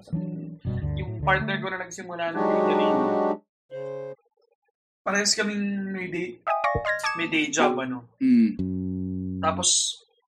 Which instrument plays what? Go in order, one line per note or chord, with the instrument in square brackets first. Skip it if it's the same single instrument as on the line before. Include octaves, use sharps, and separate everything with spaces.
[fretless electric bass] E3 F#3 C#4 D4
F1 F#2 B2 G3
D2 G2 D3
A2
D2 D3
D3 A3
[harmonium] F#3 G#3 D4 D#4 F#4 G4
C#3 C5
[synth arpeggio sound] D#5 E5 G5 G#5 D#6
D5 F5 G#5 C#6 A#6
D#5 C6 F6 G#6 A#6
A5 D6 D#6 G#6 C#7 E7
B3 F#4 G#4 G5
[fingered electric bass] F#2